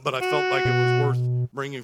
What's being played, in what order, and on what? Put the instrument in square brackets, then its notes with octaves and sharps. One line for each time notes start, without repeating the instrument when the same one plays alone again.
[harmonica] F#4
[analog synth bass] B2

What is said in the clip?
but I felt like it was worth bringing